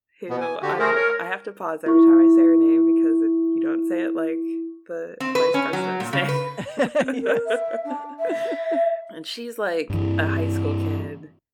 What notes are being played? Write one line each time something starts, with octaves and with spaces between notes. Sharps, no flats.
B2 B3
G#5
D3 F#4 G4
A3 G#4 A#4 C5
C#5
E4 C#6
C4
B4
C#4
F#3
A#2
C#3
B4
C4
A#4
E5
D4
E5
G2 E3